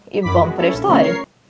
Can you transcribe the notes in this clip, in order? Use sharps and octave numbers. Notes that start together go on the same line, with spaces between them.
F#2 B5 D6 B6
G#3 F#4
C#4 E4 A4
A#1
C#3 F3 A3 C4 C#4
A#4 C#5 C7